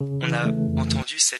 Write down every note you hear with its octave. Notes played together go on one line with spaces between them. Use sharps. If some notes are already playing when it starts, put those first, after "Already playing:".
C#3
E3
A3
F2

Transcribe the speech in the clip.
on a entendu